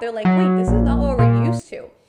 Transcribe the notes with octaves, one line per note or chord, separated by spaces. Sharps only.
F#3
A#1
A#2